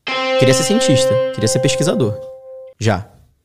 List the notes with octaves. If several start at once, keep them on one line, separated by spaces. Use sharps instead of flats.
C5 G5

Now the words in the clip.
Queria ser cientista, queria ser pesquisador. Já.